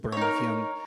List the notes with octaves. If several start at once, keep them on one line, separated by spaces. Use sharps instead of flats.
D#4 A#4 C#5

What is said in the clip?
programación